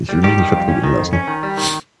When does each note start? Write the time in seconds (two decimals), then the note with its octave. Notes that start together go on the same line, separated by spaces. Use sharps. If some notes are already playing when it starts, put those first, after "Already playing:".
0.09 G3
0.23 D#3 G3 G4
0.38 D#3
0.53 F2
0.68 C#4
0.84 D#3
0.98 F2
1.13 C#4
1.28 D#3
1.43 G3
1.57 D#3